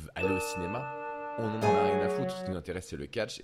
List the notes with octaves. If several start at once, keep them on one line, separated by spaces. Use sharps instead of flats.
D4 A#4 E7
F#3 A3 G#4 G#5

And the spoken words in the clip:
aller au cinéma on n'en a rien à foutre. Ce qui nous intéresse, c'est le catch.